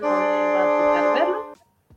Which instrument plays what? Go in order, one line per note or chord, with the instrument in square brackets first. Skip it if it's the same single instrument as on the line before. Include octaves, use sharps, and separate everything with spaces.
[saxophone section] D4 G#4 C5 D5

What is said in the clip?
no le va a tocar verlo,